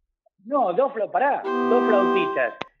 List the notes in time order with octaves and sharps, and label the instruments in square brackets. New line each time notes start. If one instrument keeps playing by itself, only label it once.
[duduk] B3 [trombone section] E4 G4 [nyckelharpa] C5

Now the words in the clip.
No, dos, fla- pará, dos flautitas